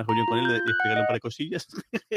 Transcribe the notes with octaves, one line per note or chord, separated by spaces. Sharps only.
A#5
F4
G6
F#6
F#5
D#5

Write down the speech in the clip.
una reunión con él y explicarle un par de cosillas.